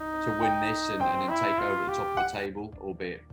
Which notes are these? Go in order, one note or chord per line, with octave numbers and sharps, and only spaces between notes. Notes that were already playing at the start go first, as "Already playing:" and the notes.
Already playing: D#4
G5
C4 G5
E4
F4
G4
F#5